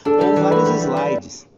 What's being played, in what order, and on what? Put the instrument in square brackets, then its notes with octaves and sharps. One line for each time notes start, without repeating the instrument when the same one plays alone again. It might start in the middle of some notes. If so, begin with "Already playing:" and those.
[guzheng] D4 [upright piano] A4
[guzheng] G3
E3
[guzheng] F#4 [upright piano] B4
[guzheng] G3
G3
G3